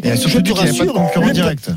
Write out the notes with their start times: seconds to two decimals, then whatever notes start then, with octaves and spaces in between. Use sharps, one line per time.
0.03 G3 B3 C#4 C5 E5
0.61 F#3 B3 F4
0.95 B4 C5 D5 E5 F#5 G5
1.17 C#3 F#3 G#3 A3 B3 C#4